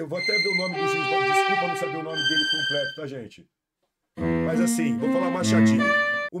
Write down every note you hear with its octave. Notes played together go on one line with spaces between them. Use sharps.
C7
G4
G6
E2
A#3
C4
A2
D5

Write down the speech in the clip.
eu vou até ver o nome do juiz. Desculpa não saber o nome dele completo, tá, gente? Mas assim, vou falar Machadinho. O